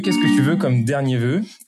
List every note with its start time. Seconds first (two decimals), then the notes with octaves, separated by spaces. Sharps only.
0.04 D4
0.11 A#3
0.18 D4
0.25 G3